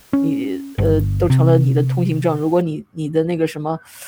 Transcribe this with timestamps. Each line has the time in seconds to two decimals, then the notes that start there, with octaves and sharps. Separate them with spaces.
0.13 C#4
0.78 G1
1.30 C3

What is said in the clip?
你呃都成了你的通行证。如果你你的那个什么